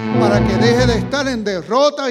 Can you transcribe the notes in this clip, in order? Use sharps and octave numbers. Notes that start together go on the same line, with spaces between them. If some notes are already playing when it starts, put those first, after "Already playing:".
Already playing: A2
B2 B3 F4
B1
B2 B3
B1 B2
B2